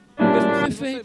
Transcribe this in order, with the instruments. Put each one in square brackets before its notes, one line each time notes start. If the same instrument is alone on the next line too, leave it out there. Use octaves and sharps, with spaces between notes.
[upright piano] A#2 G3 C#4 E4 [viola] D4